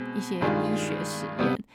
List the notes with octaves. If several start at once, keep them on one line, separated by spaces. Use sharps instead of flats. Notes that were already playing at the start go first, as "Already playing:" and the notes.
Already playing: B2 G#3 C4
G2 D#3 G#3 D4 F4
C3 G3 B3